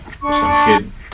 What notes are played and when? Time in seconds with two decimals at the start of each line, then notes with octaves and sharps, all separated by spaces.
0.22 D4 C#6
0.44 D4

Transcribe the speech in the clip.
Some kid